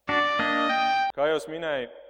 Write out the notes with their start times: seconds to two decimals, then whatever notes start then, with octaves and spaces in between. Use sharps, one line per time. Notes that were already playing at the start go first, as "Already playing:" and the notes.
0.09 D4 F#4 D5
0.39 A#3 D4 D#5
0.70 G5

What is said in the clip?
Kā jau minēju,